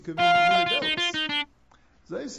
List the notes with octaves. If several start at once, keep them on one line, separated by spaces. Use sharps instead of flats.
F4 F5
F4
F4
F4
D#4
F4
D#4
D4